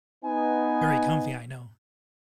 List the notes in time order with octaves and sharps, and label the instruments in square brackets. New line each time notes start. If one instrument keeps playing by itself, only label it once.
[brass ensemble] B3 D#4 G#5